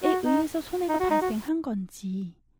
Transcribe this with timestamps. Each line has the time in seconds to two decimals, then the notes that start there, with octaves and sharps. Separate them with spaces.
0.03 F#4
0.25 D#4
0.89 D#4
1.00 F#4
1.11 D#4
1.21 F#4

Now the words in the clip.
의해서 손해가 발생한 건지